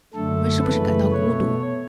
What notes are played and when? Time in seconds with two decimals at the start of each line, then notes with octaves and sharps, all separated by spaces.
0.14 F#2 D3 A3 A4
0.62 F#2 C#3 E3 A3 B4
1.11 B2 A3 C#5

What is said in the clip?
我们是不是感到孤独。